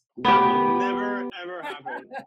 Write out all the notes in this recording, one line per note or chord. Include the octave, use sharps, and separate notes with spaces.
B3 G4